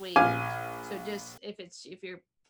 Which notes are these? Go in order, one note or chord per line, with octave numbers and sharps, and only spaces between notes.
A#1 F5 G#5 D6 F6